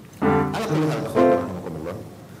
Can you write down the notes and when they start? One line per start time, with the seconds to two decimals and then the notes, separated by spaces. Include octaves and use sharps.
0.22 F2 D3 G3
0.69 D#3
1.15 A3 C4 F4 C5